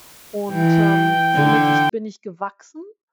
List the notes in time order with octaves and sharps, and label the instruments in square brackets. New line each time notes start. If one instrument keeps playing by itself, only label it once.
[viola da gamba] E3 [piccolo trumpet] G5
[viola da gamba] D3